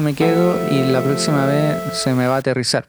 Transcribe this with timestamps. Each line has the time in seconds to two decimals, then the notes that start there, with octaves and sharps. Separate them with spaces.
0.21 F3 A3 G4 A4 E5 F#5